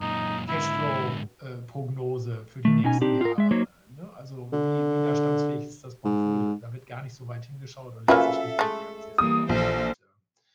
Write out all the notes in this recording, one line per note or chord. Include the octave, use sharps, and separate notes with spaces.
F#2 A#2 D#4
G#2 D3 E4
D#3 A3
B2 C#4 D#4 G#5
C4 D4 D#4 G4
F4 A#4
G#3 E5
F#3 A#3 D#4 C5 C#5
D3
G#2
A#3 C#4 F4 F#4 G#4 A4 B4 E5
G#3 A3
E3 G3 A#3 D#6
A#1 A4 C5